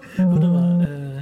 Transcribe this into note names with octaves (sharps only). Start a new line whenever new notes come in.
F#3
F3
D#3
F3